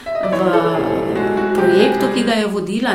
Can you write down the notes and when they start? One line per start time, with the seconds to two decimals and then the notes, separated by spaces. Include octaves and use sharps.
0.06 E5
0.15 D#5
0.23 D5
0.32 E3 C#5
0.53 A4
0.74 C3 G#4
1.16 G#3 F#4
1.37 F#4
1.58 C3 G4
1.79 G#4
1.99 G3